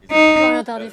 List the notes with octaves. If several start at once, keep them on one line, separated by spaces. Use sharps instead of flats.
D#4